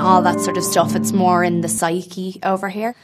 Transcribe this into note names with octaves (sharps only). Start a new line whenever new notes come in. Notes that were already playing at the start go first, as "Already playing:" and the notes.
Already playing: A2 D4 D5
D4
G3 C6
G3
D3
A2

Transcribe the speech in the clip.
all that sort of stuff, it's more in the psyche over here.